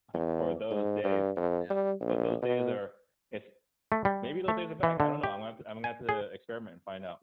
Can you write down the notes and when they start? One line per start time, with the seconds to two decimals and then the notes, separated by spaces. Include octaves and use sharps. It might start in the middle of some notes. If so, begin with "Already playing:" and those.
0.14 E2
0.71 G#2
1.04 G2
1.36 F2
1.70 G3
2.01 A#1
2.42 B2
3.92 A3
4.05 G3
4.48 A3
4.83 E3
5.00 D3
5.23 G4
5.84 G#5
6.09 G#4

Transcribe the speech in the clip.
for those days. Yeah. But those days are it's maybe those days are back. I don't know. I'm gonna have to, I'm gonna have to experiment and find out.